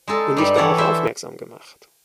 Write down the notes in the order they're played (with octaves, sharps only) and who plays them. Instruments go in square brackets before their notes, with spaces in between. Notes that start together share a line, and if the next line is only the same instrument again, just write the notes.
[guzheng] G#3 D#4 A4
G2 G3
E3 A4 C#5 D5 F#5
E4 C5 E5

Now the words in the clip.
und mich darauf aufmerksam gemacht.